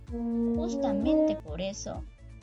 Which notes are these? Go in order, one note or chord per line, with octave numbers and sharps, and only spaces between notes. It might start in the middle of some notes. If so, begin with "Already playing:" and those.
A#3
C#4
D#4